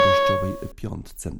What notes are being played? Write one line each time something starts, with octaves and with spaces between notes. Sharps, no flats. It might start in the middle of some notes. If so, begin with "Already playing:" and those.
Already playing: C#5